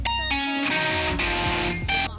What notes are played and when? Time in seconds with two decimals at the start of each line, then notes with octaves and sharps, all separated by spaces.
0.07 A#5
0.31 C#4
0.71 F#3 D#4
1.20 D#2 F3
1.89 F#2 G5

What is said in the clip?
is so cold. How I'm supposed to give my